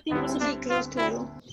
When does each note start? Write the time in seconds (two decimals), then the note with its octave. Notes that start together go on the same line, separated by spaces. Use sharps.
0.11 D2 D3 G3 B3 C4 E4
0.40 D4
0.70 F4
0.98 E4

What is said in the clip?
tiempo, sino ciclos, claro.